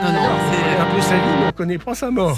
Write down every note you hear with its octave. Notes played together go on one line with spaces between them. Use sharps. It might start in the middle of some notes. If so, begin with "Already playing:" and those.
Already playing: G3
A4
G2 D3 F3 A#4
G2 D3 F3